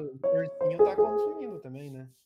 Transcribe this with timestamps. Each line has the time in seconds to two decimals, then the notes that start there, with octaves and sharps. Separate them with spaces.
0.24 C#5
0.61 C5
0.79 G#4
0.98 G#4